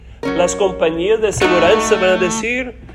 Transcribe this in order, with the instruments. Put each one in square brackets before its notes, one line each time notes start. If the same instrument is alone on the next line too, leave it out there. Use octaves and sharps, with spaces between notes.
[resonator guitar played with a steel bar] F#3 C#4 A#4
[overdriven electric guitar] A3 [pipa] D#4 F#4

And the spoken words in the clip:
las compañías de seguridad van a decir,